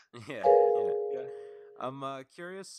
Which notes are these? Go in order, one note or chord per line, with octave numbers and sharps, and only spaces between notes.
G#4 A#4 B4 C#5 F5 G#5